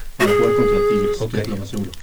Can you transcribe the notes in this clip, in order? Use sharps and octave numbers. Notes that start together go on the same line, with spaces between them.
F#4
G#4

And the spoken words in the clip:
para jugar contra Tigres, Ok. que es lo más seguro.